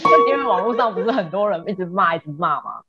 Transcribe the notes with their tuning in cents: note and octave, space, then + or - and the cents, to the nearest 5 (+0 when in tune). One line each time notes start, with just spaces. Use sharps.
C#6 +20